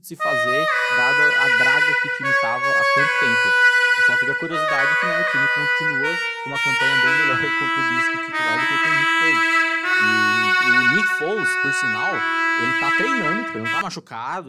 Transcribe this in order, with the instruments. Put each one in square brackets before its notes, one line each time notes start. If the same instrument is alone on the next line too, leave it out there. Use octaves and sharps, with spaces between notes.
[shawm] D#5
D#5
B4
C#5
C#5
C#5
B4
D#5
C#5
B4
D#5
B4
A#4
A#4
B4
E4
E4
D#4
E4
E4
F#4
F#4
E4
E4